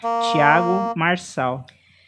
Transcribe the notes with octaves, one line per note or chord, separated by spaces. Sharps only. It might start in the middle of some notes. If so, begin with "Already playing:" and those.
A#3